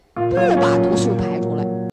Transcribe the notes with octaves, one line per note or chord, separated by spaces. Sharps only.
A#2 F4
F#3 F4
A#2 C#4
F#3
A#2
F#3
A#2
F#3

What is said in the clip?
不把毒素排出来，